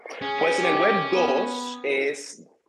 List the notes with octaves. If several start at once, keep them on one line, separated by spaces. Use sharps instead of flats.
C#4 G#4
G4
B3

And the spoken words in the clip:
Pues en el web 2 es,